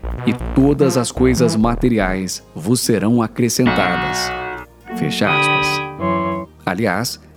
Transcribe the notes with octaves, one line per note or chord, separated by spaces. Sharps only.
A#1
B2
A#1
A1
F3
C2
E3
D1
E1
B1 F#4
F#3 A3 A#3 F#4
D3 G4 G5 B5 D#6 G#6
F#2 E3 C#5 C6